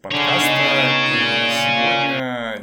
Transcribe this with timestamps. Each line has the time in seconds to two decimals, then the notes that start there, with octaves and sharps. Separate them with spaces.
0.11 D3 G#4 C#5
0.41 B3 D#4
1.09 A#2